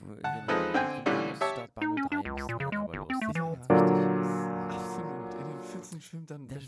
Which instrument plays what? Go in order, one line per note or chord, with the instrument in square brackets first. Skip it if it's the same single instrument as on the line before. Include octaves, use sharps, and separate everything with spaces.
[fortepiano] F#5 A5
F3 G#3 C4 D#4 A4 B4
D3 C4 G5 G#5
A#2 D3 E3 G3 A3 C#4
G4 C#5 E5 A5
[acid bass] D#4
C#4
D4
C#2
C#2
A#2
C#3
G#3
G1
C4
A3
E3
[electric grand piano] A#2 D3 F#3 A#3 D5